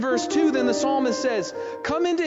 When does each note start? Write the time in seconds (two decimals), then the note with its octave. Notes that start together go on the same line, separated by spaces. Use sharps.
0.11 F4
0.16 D#4
0.31 G4
0.47 G4
0.56 D4
0.62 D#4
1.08 C5
1.39 C5
1.54 A#4